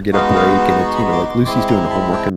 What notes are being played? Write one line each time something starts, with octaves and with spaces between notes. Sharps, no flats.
G#3 B3 D#4 F#4 D#5 F5
D#5 F5
C#6
C6
B5 C#6
C6 D6
G#3 C4 E4 C6 D6
A#5 C6
A5 B5
G5 A5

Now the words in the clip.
get a break and it's you know like Lucy's doing homework in